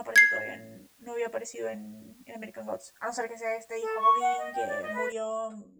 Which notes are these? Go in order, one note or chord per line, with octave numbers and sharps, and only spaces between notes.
G#6 C7
A4
C#6
F#5
D#5
G5
D5
D#5
B4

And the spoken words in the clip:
apareció todavía, no había aparecido en, American Gods. A no ser que sea este hijo de Odin que murió